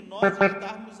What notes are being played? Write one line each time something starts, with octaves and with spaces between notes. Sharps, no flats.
G3
G3